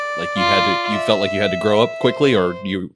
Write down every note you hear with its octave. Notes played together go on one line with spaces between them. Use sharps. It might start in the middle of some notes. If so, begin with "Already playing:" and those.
Already playing: D5
F4
E5
C5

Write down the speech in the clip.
like you had to, you felt like you had to grow up quickly, or you